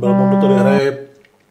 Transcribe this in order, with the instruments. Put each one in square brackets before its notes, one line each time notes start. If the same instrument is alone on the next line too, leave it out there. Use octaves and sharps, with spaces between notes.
[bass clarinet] G3